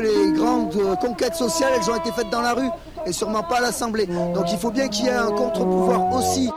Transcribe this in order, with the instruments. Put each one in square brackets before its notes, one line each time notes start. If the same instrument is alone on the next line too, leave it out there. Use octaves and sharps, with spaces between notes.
[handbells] D#4
[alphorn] E4
[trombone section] F3
G#3
F#3
F#2